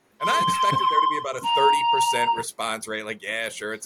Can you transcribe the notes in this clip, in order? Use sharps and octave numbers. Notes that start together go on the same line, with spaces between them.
C6
A#5